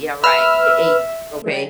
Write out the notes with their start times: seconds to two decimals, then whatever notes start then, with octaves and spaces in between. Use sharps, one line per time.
0.24 B4 E5 E6 F6